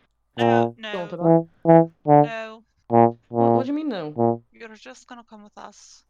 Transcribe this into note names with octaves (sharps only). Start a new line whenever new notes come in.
A#2
E3
E3
D3
A#2
A#2
A#2